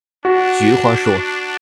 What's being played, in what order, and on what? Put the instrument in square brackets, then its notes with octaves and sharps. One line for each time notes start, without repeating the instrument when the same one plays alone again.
[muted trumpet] D4 [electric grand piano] F#4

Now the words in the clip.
菊花说，